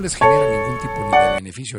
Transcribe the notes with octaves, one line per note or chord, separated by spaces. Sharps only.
A4 C#5
D5 F#5